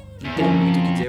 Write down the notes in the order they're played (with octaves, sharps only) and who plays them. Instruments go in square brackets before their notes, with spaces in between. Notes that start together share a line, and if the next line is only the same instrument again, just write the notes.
[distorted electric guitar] E2
[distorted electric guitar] F2 [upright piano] F3 A#3 C#4 E4